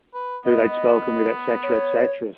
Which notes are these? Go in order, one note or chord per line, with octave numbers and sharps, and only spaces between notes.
B4
B3 D#5
C#5